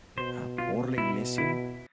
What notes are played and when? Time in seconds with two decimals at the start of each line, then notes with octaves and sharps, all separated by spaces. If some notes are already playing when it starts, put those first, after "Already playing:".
0.18 B2 C5
0.58 F4
0.98 E4
1.38 E4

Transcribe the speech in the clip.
ah, por la iglesia?